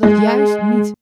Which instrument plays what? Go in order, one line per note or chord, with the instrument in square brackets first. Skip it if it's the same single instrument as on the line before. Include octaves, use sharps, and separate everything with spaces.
[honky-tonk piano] G#3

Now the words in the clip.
dat juist niet